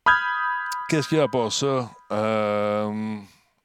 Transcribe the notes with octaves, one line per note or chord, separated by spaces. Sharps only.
B5 D#6 F6 G6 G#6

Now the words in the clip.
Qu'est-ce qu'il y a à part ça? Euh,